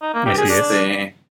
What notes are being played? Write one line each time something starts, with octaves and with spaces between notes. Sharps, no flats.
D#4
A#3
G4
G#4
D4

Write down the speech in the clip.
Así es. Este,